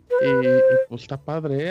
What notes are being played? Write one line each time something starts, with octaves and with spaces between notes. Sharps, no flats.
B4
C5
B4
C5